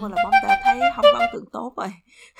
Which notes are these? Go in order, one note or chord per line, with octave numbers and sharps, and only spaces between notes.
F5
G5
G5
G5
F5
D5
F5